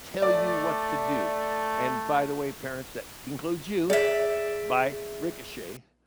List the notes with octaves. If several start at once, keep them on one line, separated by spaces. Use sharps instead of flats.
A3 D5
G#4 D5 E5